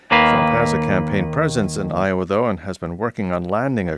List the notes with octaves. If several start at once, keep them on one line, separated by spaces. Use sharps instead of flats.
D#2 D#3 A#3 B4 F5